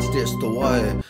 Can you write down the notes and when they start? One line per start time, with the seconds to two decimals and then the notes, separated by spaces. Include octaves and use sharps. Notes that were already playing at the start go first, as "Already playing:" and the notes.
Already playing: B1 B2 G3 C6
0.61 B1 B2 G3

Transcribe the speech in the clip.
de der store... Øh,